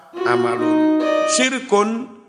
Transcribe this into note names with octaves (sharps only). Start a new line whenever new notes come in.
F4 F#4
D#4
D5 D#5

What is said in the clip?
amalun. Syirkun